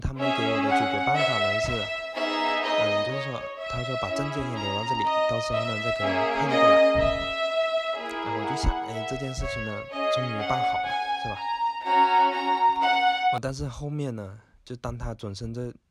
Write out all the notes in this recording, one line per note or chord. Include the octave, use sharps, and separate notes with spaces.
C#4 G#4 E5
F#5
E5
E5
B3 D#4 G#4 E5
D#5
C#5
E5
C#4 E4 G#4
A#5
D#5
E5
A#3 C#4 G#4
D#5
E5
A#3 E4 G#4
F#5
E5
C#5
C#4 G#4 D#5
F#5
G#5
A#5
C#4 F#4 A#5
A#5
F#5